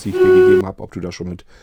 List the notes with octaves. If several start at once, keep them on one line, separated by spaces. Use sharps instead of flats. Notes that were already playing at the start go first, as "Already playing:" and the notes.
F#4